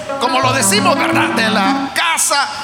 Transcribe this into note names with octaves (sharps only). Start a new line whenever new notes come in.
C#4
E4
A#2
G3
C#4
E4
A#2
G3
G3
C#4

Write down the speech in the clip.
como lo decimos, ¿verdad? De la casa